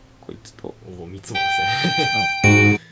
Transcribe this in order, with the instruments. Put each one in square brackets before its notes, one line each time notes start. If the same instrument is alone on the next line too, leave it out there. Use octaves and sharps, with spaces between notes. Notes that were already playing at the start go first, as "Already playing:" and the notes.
[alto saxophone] G5
[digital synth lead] G#2 [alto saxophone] F#4 [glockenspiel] D7